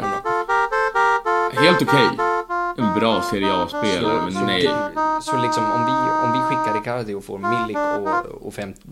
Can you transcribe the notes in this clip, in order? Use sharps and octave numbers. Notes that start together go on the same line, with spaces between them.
G4
F4 A4
G4 A#4
A4 C5
G4 A#4
F4 A4
A4 C5
G4 A#4
F4 A4
F4
D#4
F4
D#4
D4
D#4
F4
D4
D#4
D#4
F4
D4
D#4
F4